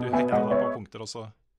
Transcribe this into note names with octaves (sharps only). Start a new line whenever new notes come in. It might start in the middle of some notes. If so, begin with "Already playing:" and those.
Already playing: B2
B3 E5 G#5
G#3 D#5 F#5
B3 C#5 E5